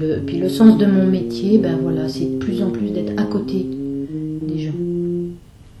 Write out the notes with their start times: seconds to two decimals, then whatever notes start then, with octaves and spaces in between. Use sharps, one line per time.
0.21 C#3
0.85 C3
1.18 A#2
1.50 C3
2.15 C3
2.47 A#2
2.79 G#2
3.44 C3
3.76 C#3
4.08 D#3
4.41 D#3
4.73 F3